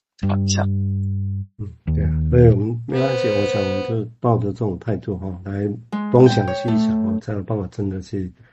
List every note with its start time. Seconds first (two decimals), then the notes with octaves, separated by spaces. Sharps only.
0.23 G2
1.87 D#2
2.92 B3 C5
5.92 G#3
6.26 G5
6.47 C#5
6.68 A3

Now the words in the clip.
好，一下。嗯，对啊，所以我们没关系，我想我们就抱着这种态度哈，来东想西想哦，才有办法真的去